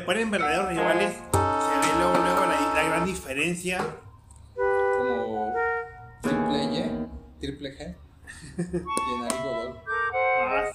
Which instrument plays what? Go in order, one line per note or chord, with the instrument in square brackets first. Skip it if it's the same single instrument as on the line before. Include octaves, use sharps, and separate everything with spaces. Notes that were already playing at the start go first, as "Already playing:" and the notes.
[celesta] F#5 E6 C#7
[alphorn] F3 [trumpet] G#3
[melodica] C#4 D#4 A4
[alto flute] G4 [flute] B4
[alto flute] F#5
[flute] A#4
[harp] D#2 E3 B3 G#4 C#5 F#6
[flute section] A5 C#6
E5 B5
A4 A#4 D6 G6
A4 C5 F#5
G#4 D#5 F#5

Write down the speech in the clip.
ponen verdaderos rivales, se ve luego, luego la, gran diferencia. Como Triple Y, Triple G, y Godol. Ah,